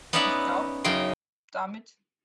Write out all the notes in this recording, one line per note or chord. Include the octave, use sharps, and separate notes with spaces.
B3 C#4 D#4 D5 E5 F#5
F#2 C#3 D#4 G5 C6